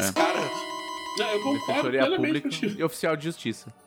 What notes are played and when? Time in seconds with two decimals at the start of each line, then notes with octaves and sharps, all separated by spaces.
0.16 D#4 E4 F#4 B5 C6